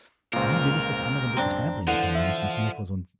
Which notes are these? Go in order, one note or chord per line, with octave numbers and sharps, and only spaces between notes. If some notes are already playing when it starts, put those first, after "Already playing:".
C#2 A#2 A#4 C5 F5
F#2 C4 D4 A#5
D3 E3 F3 F#5
E5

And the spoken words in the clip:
wie will ich das anderen wirklich beibringen können, wenn ich mich nur vor so ein,